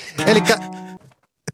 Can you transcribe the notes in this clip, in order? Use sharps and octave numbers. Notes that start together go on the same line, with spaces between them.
D#3
F3
F#3